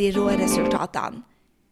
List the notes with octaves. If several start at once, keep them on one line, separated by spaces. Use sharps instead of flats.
B3 D4
A3
D4
G3
F3 G3